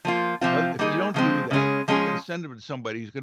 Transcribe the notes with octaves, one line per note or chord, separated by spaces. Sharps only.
F3 A#3 F4
C3 F3 C4 F4
G3 A#3 D#4 G#4
C#3 F3 G#3 C4
C#3 G#3 C#4 G#4
F3 G#3 C#4 G#4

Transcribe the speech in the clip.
uh, if you don't do that, you're going to send them to somebody who's going